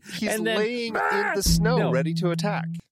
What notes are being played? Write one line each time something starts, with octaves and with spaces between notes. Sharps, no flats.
E3